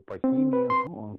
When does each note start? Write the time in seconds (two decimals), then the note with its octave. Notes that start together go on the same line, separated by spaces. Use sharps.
0.24 C4
0.53 B4
0.70 C6